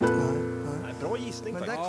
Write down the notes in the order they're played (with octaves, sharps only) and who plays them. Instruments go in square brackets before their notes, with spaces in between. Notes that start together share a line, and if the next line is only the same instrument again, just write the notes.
[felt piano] F2 A#2 F4 A4 B4 F#6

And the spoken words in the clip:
Prome- Nej, nej. Nej, bra gissning Men där, faktiskt.